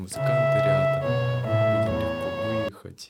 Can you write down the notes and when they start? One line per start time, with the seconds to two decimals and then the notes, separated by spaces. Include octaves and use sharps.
0.16 C#3 E5
0.60 C#3
1.03 B2 C#5
1.47 A2 E5
1.91 E2 C#5
2.34 A2